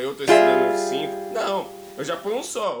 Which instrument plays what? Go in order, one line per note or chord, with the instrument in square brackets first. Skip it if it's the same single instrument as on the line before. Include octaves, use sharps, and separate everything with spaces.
[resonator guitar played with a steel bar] G3 F4 G#4 E5